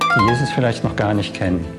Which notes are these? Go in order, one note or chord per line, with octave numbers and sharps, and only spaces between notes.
D6
F5
C6
G#5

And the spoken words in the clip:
die Jesus vielleicht noch gar nicht kennen.